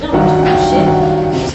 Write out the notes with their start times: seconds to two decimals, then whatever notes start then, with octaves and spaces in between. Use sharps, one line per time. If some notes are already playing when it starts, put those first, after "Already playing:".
0.13 G2 D#3 F#3 F#5
0.38 F#5
0.42 G5
0.57 G5
0.72 G2 D#3 F#3 G5
0.86 F#5
1.02 F5
1.33 C3